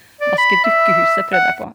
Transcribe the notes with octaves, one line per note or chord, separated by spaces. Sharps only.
D5
B5
E5
F#5